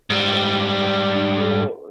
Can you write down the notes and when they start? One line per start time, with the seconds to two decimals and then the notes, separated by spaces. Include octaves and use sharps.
0.10 G#2 G3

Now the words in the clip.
con lo colectivo.